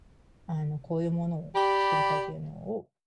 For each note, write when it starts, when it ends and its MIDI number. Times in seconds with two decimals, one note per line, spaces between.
1.55 2.24 67
1.55 2.24 74
1.55 2.28 83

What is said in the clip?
あの、こういうものを作りたいっていうのを